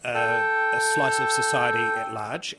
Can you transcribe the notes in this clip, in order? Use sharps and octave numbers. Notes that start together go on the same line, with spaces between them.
A4 G5